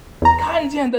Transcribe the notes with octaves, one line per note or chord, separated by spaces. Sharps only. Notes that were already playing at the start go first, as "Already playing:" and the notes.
E2 A#5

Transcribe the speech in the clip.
看见的。